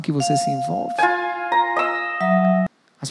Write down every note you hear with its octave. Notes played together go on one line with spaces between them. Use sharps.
F5
F4 G#5
A#5
D#5 E6
F#3 E5